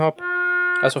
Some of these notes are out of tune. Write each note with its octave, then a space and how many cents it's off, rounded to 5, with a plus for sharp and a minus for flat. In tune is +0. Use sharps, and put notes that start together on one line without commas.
F4 +40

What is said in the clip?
habe. Also